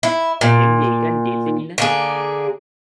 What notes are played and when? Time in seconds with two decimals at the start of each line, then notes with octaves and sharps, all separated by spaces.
0.03 E4
0.41 A#2
1.78 D3 A#3 G#4